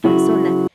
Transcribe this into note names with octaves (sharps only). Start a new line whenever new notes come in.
C#3 F#3 C#4 E4 F#4